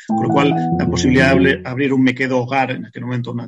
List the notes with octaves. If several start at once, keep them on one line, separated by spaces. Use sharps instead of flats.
A2 G5
E3 F#5
E3
F#5
B3
F2
F2
D3
F2
F#3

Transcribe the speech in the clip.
Con lo cual, la posibilidad de abrir un me quedo hogar, en aquel momento una